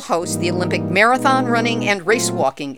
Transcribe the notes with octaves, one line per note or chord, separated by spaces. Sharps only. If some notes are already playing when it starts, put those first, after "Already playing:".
G#2 E3 G3 A#3 D#4
B2 G#3 B3 D#4
A#2 F#3 A3 C4 F4